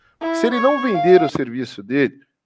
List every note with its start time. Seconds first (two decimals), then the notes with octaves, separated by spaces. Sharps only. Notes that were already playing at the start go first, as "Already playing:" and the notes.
0.22 E4
0.54 C#5
0.94 F5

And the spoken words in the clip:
Porque se ele não vender o serviço dele,